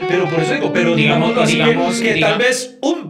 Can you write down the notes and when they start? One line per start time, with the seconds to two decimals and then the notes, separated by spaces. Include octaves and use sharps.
0.01 F#4
0.13 G4
0.26 G4
0.38 F#4
0.51 D4
0.62 D4
0.75 A#3
0.93 A3
1.12 A#3
1.25 A#3
1.36 A3
1.49 A#3
1.62 A#3
1.74 C4
1.86 A#3